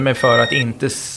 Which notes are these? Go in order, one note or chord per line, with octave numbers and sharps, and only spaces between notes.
A#6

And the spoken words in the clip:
mig för att inte,